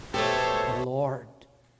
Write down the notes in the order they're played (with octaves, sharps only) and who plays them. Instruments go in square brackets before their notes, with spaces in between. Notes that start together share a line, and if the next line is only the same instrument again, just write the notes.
[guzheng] B2 A3 [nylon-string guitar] G4 [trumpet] A4 [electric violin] C5 C#5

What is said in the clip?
the Lord